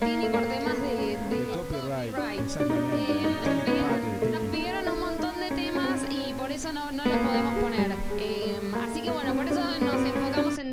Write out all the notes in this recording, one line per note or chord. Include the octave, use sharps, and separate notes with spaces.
A#3
A3
A#3
B3
C#4
B3
D4
C#4
D4
D#4
D4
D4
D4
D#4
C#4
B3
A#3
A3
D#4
E4
D#4
C#4
C#4
C4
B3
A#3
B3
A#3
G#3
G3
G#3
A3
A#3
B3
C#4
C4
D4
B3
C4
C#4
D4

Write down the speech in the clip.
Tini por temas de, de, De copyright, exactamente. Eh, nos pidieron- copate, Tini. Nos pidieron un montón de temas y por eso no, no los podemos poner. Eh, así que bueno, por eso nos enfocamos en